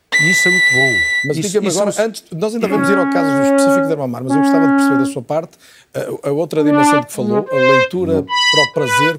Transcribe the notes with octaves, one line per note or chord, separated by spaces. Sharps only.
B6
C#4
C#4
D4
G#3
C5
F#2
B5
B4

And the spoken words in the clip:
E isso é muito bom. Mas diga-me agora, é antes, nós ainda vamos ir ao caso específico de Armamar, mas eu gostava de perceber da sua parte a, a outra dimensão de que falou, a leitura para o prazer.